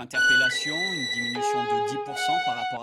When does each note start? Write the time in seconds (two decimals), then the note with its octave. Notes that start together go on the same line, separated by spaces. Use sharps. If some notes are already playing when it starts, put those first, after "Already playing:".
0.19 F#6
0.54 B6
1.42 G#4
2.12 F#5